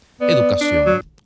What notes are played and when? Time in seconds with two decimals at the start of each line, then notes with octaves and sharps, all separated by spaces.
0.21 B3 D5
0.61 D4
0.74 D5
0.86 F#3